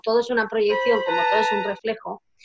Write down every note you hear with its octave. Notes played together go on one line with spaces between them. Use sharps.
C5 B5
B4 A5 A#5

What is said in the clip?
todo es una proyección, como todo es un reflejo,